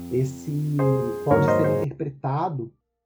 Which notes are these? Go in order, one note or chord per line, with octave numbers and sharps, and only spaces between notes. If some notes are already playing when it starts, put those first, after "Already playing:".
Already playing: F2 F3 C4
G#4 C5
G#2 D#3 F#3 A#3 A#4 C#5
C5 D#5
G#4 C5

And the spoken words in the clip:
Esse pode ser interpretado